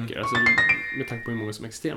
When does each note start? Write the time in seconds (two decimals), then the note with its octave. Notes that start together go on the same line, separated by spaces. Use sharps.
0.23 C#6
0.35 A6
0.46 C7
0.58 A#6
0.69 D7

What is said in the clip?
böcker, alltså med tanke på hur många som existerar.